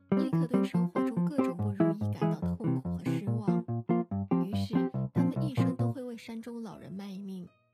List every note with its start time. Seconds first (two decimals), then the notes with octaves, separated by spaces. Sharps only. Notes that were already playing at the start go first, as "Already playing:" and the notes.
0.12 G3
0.17 C4
0.33 E3
0.54 G3 C4
0.74 F3
0.96 C4 G4 C5
1.17 F3
1.38 C4 G4 C5
1.59 G#2
1.80 E3 G#3 E4 G#4
2.01 G#2
2.22 E3 G#3 E4 G#4
2.42 F2
2.64 C3 E3
2.85 F2
3.06 C3 E3
3.27 A#2
3.48 F3 A#3 F4
3.68 A#2
3.89 F3 A#3 F4
4.11 G2
4.31 F3 C4 G4
4.53 G2
4.73 F3 C4 G4
4.94 C2
5.16 A#2 F3 C4
5.36 C2
5.57 A#2 F3 C4
5.79 A#2